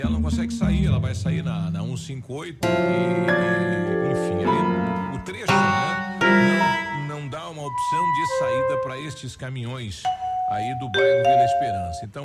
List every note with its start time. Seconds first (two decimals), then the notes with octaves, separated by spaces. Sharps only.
0.04 D#2 A3 A#3
0.32 A#3
0.62 C#2 D#3 G3 G#3
0.88 F#2 A2
1.26 E3
2.63 C#3 F3 F#3 E4
3.28 D5 G#6
3.85 D4 G4 A4
4.45 F#2 A3 A#3 B5
5.48 F#3 G3 F#4 F#5
6.21 F3 G3 E4 A#4
6.60 A#5
7.66 B5
8.30 C5
10.05 F#5
10.94 G4 C#5
11.25 F5